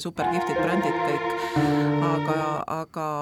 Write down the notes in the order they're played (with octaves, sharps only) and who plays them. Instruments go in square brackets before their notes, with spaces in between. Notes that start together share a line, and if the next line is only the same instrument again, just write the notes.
[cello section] F4 A#4 [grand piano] F#5 G#5
[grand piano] E3 C5
D3
[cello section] A#4
[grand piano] E3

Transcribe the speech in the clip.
super kihvtid brändid kõik, aga, aga